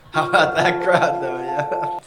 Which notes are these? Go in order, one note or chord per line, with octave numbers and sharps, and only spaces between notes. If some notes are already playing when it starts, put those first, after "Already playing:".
F4 C#6 F6
C#6 F6
A4 C5
F#5
F4 F5 A5
A4 C5 F#5
F4 F5
A4 C5 F#5
F4 F5 A5
A4 C5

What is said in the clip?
How about that crowd though? Yeah.